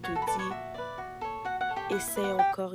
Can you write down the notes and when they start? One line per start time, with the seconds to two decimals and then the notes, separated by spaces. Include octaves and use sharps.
0.03 F#4 C#5 C#6
0.15 A4 A5
0.22 B5
0.27 A4 B4 D5 A5
0.39 C#5 C#6
0.50 F#4 E5
0.74 B4 D5
0.98 F#4
1.21 A4 C#5
1.45 F#4 F#5
1.61 F#5
1.69 A4 C#5
1.76 G4 G5
1.91 E4 F#5
2.07 E5
2.16 B4 D5
2.24 F#5
2.39 G4 G5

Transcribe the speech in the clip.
te dit, essaye encore